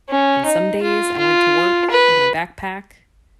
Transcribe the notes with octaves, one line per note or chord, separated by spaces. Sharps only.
C#4
D#4
F4
F4
B4